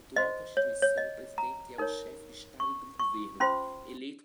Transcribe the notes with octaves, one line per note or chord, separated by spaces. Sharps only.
F#4 C5 D#5
C#5
C#5
D#5
A#5
D#4 A#4 C#5
C#6
C#6
C#4 F4 C5 C6